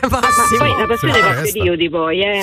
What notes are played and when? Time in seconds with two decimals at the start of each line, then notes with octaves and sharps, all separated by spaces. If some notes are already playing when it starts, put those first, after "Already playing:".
0.23 D5
1.14 E5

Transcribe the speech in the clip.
Ma Massimo. poi la passione Sì, fa periodi poi, eh.